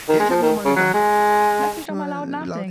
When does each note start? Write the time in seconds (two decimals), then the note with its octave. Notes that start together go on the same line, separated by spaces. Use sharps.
0.09 D#3
0.20 G#3
0.30 F3
0.42 D#3
0.65 C#3
0.76 F#3
0.94 G#3